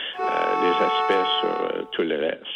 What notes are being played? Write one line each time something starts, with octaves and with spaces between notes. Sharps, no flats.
F#4 A4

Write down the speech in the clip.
les aspects sur tout le reste.